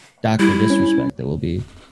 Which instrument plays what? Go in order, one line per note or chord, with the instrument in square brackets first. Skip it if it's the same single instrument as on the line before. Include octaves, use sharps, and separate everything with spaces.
[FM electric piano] G3 [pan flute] E4
[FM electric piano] C#4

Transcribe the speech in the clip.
Doctor Disrespect that we'll be